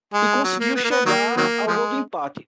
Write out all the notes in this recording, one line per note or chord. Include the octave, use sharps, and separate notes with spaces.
G#3
F#3
A#3
B3
A#3
B3
D#3 F#3 A#3
D#3 F#3 A#3
F3 G#3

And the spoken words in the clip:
e conseguiu chegar ao gol do empate.